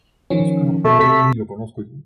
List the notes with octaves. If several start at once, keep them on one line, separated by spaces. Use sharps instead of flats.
D#3 F3 C#4
B2 A3
C3 A3 B6